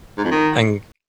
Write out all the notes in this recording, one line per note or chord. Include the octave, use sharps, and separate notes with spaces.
G#2
F2
D#3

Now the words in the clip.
and